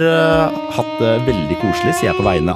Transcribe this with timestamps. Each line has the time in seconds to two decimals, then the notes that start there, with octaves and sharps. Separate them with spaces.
0.11 D4
0.47 D#4
1.60 F4
1.96 F#4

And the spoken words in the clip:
eh, hatt det veldig koselig, sier jeg på vegne